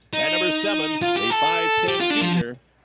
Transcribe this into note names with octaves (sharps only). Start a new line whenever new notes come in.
D#4
F4
G4
A4
G4
F4
D4
F3